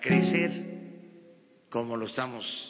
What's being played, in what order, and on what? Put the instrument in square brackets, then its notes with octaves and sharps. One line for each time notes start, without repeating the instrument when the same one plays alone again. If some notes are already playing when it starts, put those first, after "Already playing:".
[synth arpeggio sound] F3 G#3 C#4 F#4